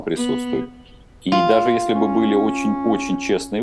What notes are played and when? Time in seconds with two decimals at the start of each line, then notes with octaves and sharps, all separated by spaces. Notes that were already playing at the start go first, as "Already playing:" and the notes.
0.15 B3
1.32 F4
1.93 C#4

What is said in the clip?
присутствует. И даже если бы были очень-очень честные